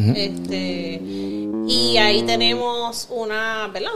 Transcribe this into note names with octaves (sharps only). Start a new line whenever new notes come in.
F2
F#2
F#2
F#2
G2
G#2
A2
A#2